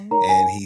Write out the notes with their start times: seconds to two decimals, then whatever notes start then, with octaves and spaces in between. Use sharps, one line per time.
0.11 D#4 A#4 C#5 A#5
0.29 G#5